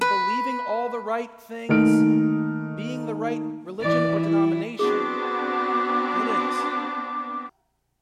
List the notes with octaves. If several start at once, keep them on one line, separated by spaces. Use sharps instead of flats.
B4
D#3 A3 A#3 D#4 F6 D7
E3 D5
E4
B3 C4 D4 F#4 G#4 D6